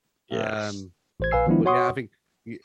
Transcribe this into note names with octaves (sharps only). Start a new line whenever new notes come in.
A1 C5 G#6
A#1 B4 F5 G#5 E6 C7
D#3 F3 G#3 B3 D4 E4
F#4 C#5 F#5 C6 C#6 D#6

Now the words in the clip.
Yeah. Um, but yeah, I think